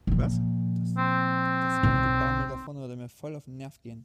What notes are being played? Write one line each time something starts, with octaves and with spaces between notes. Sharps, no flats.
A#2 F3
C4
B1